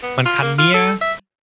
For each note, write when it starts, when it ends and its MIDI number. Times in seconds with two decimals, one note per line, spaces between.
0.03 0.17 59
0.26 0.38 65
0.42 0.52 58
0.58 0.71 65
0.74 0.93 69
1.01 1.13 76